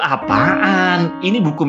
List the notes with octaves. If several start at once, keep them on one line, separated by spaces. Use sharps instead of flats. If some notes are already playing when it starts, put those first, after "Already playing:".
D#4
C#4
D#4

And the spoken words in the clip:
apaan? Ini buku